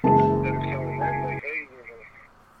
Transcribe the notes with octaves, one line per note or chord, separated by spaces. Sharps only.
F#1 F#2 E3 G#3 A5
G#5